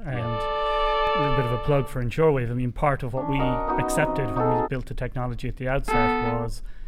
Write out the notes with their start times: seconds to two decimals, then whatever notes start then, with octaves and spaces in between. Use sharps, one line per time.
0.19 A4 D5
3.17 C#4 D4
3.38 F#4 A#4 D#5 F#5
3.67 B3 D#4 F#4
3.96 C3
4.36 D#4 F#4 G#4 A4
5.87 B3 A4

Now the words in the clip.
And yeah. a little bit of a plug for Insurwave. I mean, part of what we accepted when we built the technology at the outset was